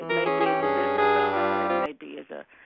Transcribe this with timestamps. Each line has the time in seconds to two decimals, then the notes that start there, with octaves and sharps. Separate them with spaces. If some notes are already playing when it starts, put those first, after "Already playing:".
Already playing: E3
0.08 A#4
0.26 C#4 G#4
0.38 G#4
0.45 G4
0.62 G2 G#4
0.98 G2 G#4
1.33 G3 F4
1.69 C4 F4